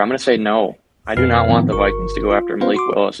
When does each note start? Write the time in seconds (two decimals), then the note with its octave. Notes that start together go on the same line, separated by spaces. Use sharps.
1.17 F2 B2 B4 F6 C7
1.48 A2 D#3 F3 B3 C4
1.72 G1 A#4 C#6
2.31 F4
2.61 B3 C#4 F4 B4 C5 F5
2.74 F#4 C6 D6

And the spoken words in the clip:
I'm gonna say no. I do not want the Vikings to go after Malik Willis.